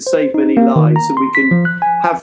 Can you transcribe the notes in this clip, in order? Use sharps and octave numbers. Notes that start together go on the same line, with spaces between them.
C5
D#4
A#3
D#3
A#5
C6
B6
F3
F#6
G#5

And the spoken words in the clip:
save many lives and we can have